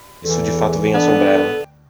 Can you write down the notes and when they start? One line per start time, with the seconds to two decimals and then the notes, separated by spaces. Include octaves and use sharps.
0.23 E2 E3 A4
0.94 B3 D4 A4